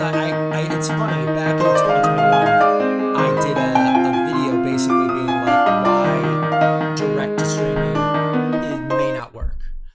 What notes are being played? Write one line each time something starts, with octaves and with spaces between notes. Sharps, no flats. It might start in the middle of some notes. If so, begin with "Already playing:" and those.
Already playing: D#3 D#5
D#4
D#3
D#3
D#3
D#3
D#3
D#4
D#3
D#4 C5
D5
G#3 F5
D#3 D#6
G#3 F5
G#5
D#4 F5
G#3 D5
C4
G#3
D#3 C5
D#4 B5
C4 G#5
C3 G5
G#5
F4 G5
F4 G#5
C3 C6
F4
C3
F4 D6
C3 D#6
F4 G#5
D4 F5
G3 D#5
F4 D5
D#3
D#3
D#3
F5
D#3 D#5
D#3
G#3
G#3
D#3
G#3
D#3
D4
D#3
B3
D#4
D#4
D#4 C5